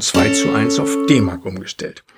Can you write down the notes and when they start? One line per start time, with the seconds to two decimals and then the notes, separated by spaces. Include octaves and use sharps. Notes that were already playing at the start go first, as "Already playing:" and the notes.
0.14 C#4 A4 C#5